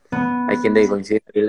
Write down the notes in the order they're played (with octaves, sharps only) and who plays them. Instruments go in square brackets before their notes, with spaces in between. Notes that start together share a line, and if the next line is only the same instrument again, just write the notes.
[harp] B3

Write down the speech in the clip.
hay gente que coincide,